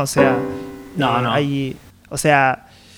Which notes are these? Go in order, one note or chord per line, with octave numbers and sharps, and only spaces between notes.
C#3 G3 C4 D4 B4 C#5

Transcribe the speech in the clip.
O sea, no, no. Hay, o sea,